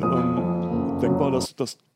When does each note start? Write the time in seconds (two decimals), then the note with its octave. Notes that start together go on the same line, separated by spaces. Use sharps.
0.03 F2 D#6
0.37 F2
0.71 F#1
1.05 F#3